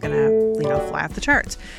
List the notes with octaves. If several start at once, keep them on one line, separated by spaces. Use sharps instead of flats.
A3
G3
F#3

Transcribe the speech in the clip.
going to, you know, fly off the charts.